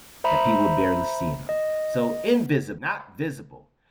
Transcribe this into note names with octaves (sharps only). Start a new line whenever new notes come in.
C5 E5 A#5 B5
D#5